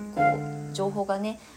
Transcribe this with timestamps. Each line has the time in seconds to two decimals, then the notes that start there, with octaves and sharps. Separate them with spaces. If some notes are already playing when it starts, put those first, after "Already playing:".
Already playing: G#3
0.17 D3 F5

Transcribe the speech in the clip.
こう情報がね